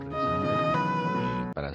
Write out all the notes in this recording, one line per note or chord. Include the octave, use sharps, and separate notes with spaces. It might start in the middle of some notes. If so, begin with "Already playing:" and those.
Already playing: C#3
C#3 D#5
B2
C#3
B2 D#3 D#5
C#3 E3
C#3 E3
D#3 F#3 B4
F#3 A3
B2